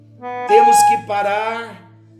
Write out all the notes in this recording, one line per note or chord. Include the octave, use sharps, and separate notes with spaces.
B3
G#5